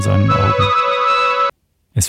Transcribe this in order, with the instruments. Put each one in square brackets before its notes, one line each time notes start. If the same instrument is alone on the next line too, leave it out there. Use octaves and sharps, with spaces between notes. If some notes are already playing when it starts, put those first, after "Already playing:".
Already playing: [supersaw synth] C#5
[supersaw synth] B4 [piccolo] E6
[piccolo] E6
D#6
E6
D#6
E6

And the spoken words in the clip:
seinen Augen. Es